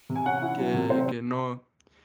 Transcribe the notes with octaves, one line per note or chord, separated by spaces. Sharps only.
C3
G#5
C#4 F#5
E4
F#3
C3
C4 C5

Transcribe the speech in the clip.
que, que no...